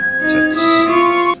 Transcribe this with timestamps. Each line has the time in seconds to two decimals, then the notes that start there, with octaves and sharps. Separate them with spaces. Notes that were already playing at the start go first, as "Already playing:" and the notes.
Already playing: G#6
0.21 D#4
0.55 E4 D#6
0.90 F4 C#6